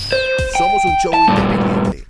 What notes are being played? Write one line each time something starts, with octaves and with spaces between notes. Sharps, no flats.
C5
G5
A5
G2 A#2